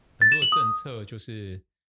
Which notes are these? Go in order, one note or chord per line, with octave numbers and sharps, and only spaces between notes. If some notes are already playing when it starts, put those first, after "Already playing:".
A6
E7
F#7
D#6